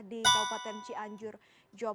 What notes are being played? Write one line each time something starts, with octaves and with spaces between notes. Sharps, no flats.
F#5 B5 D6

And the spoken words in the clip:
di Kabupaten Cianjur, Jawa